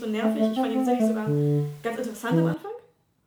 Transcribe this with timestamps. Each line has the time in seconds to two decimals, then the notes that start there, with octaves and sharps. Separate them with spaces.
0.21 A3
0.39 A3
0.56 C4
0.74 C4
0.86 B3
1.00 A3
1.26 D3
2.31 E3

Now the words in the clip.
so nervig, ich fand ihn tatsächlich sogar ganz interessant am Anfang.